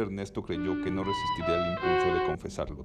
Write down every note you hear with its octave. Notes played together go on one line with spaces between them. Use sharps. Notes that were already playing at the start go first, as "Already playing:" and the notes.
D4
B5
E5
F#4 C5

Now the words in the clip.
Ernesto creyó que no resistiría el impulso de confesarlo